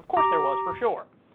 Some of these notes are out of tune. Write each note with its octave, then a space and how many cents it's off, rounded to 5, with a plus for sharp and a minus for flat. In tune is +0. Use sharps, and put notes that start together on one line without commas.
G4 -30 A#5 -5 D6 +0